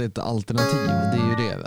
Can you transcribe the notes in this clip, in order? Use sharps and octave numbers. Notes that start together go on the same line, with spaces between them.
C#4 G#4
G2 F3 G#3 F5
D4
A#6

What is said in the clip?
ett alternativ. Det är ju det.